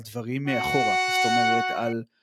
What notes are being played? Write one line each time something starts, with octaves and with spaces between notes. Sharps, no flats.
F#4 F#5